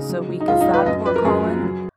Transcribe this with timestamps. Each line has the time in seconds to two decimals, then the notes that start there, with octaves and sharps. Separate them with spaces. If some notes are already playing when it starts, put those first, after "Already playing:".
Already playing: C#3 D#4
0.09 F#3
0.29 F#3
0.40 D#4
0.48 C#2 F4
0.61 D#4
0.67 C#2
0.74 B4
0.86 F#2 D#5
1.06 F3 B4
1.16 A#4
1.25 F#2 G#4
1.44 F3
1.63 F#3